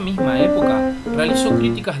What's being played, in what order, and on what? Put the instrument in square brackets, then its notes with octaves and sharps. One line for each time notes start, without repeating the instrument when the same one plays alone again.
[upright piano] C4
D4
C4
A#3
C4
A#2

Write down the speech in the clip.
misma época realizó críticas